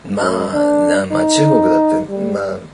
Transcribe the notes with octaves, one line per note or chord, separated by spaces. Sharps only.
F#2
D4
D#4
G3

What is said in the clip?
まあなまあ中国だってまあ